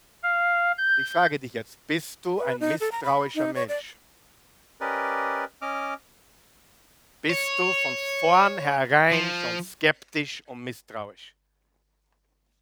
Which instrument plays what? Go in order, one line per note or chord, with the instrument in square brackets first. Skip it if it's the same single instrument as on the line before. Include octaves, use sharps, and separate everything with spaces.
[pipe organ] F5
G6
[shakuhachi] B4
D#4
A4
A#5
B5
D#4
C#5
D5
[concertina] C#4 G4 A#4 B4 D5 D#5
C#4 D#5 D6 F6
[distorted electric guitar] C#5
F3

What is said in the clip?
Und ich frage dich jetzt, bist du ein misstrauischer Mensch? Bist du von vornherein schon skeptisch und misstrauisch?